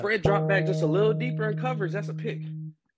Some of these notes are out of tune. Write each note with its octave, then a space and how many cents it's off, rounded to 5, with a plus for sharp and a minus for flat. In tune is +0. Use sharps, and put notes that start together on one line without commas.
D#3 +10